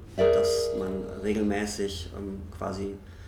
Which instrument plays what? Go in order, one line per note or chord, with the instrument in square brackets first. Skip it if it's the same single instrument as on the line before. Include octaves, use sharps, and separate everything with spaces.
[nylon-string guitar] G#4 A#4 D5 E5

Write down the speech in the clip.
dass man regelmäßig ähm, quasi